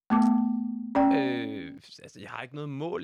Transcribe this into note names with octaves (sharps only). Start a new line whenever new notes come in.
A3 B3 D6
C#4 D5 G5